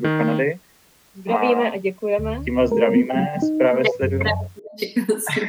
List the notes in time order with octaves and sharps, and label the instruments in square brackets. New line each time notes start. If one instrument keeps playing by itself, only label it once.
[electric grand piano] D#3
[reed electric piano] D2
A#4
G5
D#4
B4
F#2